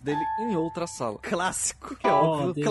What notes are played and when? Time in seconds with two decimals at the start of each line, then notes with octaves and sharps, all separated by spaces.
0.08 G#5 A5
2.04 E4 G4 B5